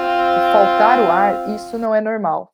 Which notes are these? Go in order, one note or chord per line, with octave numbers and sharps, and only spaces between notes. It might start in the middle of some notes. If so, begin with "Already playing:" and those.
Already playing: C4 F4